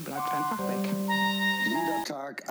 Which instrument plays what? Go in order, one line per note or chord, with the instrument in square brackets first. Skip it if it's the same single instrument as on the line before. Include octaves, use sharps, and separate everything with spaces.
[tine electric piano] F#5 C6 D6
G3 C5
[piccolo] A#5
[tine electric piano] E4 G#5